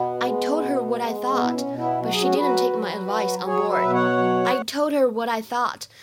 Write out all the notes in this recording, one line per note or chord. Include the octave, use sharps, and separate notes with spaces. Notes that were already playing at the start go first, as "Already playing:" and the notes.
Already playing: B2 B3
G#3
B2
G#3
B2 B3
E4
C#4
B2
B3 E4
F#3 F#4
G#4
C#4 F#4
G#4
F#3 F#4 B4
F#3
F#3
F#3 G#4 C#5
B4 E5
B2
C#5 F#5
F#3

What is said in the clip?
I told her what I thought, but she didn't take my advice on board. I told her what I thought,